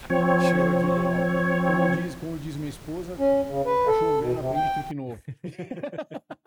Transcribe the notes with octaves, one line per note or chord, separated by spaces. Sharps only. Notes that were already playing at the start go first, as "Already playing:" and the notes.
F3 C4 C#5
C#4
C#3
B4
A4
B2
C3
G5